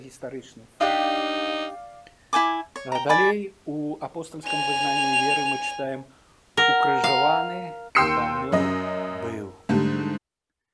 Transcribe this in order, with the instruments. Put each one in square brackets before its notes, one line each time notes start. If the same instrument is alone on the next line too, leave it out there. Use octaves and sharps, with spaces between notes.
[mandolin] D4 G4 [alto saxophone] D#4 [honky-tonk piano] D5 F5
[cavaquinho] E4 C5 G#5 D6
C#5
G5 A#5
D5 G#5 B5
[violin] G#5 F7
[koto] A#4 [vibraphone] F#5 A#5
[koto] F5
[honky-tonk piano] D#2 G5 C6 E6 C7 C#7
F#2 F#3 C#4 D#5
G#2 D3 G3 A3